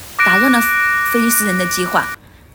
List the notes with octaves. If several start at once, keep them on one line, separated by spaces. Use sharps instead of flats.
D6 F#6 A#6 D7